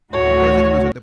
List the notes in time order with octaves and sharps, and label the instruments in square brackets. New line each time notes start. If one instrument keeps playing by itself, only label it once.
[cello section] D2 A2 F#4 [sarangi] C#5